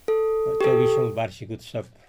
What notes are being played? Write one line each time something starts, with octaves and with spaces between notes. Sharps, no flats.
A4
G4
A4